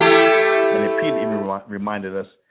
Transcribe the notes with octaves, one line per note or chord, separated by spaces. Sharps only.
A3 E4 G4